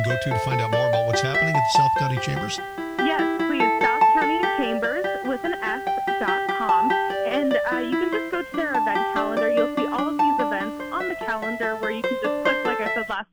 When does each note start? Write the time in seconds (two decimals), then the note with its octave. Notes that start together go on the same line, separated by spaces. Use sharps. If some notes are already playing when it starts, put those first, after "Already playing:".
Already playing: E5
0.10 C5
0.31 A4
0.51 A4
0.73 D5
0.93 G5
1.13 G4
1.34 E5
1.54 A5
1.75 A5
1.96 C5
2.17 G4
2.36 G4
2.58 G4
2.78 E4
2.98 G4
3.19 E4
3.39 E4
3.60 A4
3.81 A4
4.01 A5
4.21 A4
4.43 G4
4.63 D5
4.84 D5
5.04 G4
5.25 G4
5.45 G4
5.66 G4
5.87 G5
6.07 G4
6.28 G4
6.49 G4
6.69 A5
6.90 G4
7.10 D5
7.31 D5
7.51 D5
7.72 E4
7.92 E4
8.12 C5
8.33 C5
8.54 D4
8.74 A5
8.95 G4
9.16 D4
9.37 D5
9.57 D4
9.77 D4
9.98 D4
10.19 A5
10.39 D4
10.60 D4
10.80 C5
11.00 E5
11.21 A4
11.42 E5
11.63 A4
11.83 C5
12.04 C5
12.24 D4
12.45 C5
12.65 A4
12.86 E5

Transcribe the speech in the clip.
go to to find out more about what's happening at the South County Chambers? Yes, please. South County Chambers with an S dot com. And uh, you can just go to their event calendar. You'll see all of these events on the calendar where you can just click, like I said last